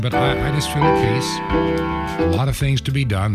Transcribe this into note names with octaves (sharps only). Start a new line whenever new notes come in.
G2 E3 D5 F#5
G2 E3 G5 B5
G2 E3
E3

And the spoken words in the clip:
But I, I just feel at peace. A lot of things to be done.